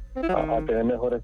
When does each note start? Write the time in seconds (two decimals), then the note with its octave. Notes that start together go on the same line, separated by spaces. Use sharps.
0.16 C4
0.23 E4
0.29 F#3
0.35 D#3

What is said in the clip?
a, tener mejores